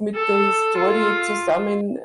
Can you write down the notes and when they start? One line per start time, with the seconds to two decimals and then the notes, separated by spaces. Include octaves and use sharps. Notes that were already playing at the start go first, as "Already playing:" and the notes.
0.15 A4
0.77 F4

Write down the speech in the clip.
mit der Historie zusammen,